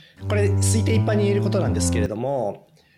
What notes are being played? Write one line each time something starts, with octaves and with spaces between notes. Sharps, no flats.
G2
A2
F2